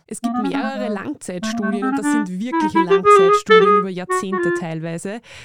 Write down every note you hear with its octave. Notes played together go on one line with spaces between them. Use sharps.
A#3
B3
C#4
C#4
A3
G#3
A3
A#3
A3
A#3
C4
C#4
D4
E4
D#4
E4
G4
G#4
G4
G#4
A4
G4
G#4
F#4
F#4
F4